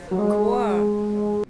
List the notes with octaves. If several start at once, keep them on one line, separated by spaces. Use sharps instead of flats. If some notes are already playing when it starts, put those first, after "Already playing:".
F#3
G#3